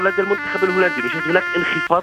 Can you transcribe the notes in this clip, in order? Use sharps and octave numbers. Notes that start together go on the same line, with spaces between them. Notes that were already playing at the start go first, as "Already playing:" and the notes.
Already playing: F4
D4
D4
F4
D4
F4
D4
F4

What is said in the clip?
لدى المنتخب الهولندي. نشاهد هناك انخفاض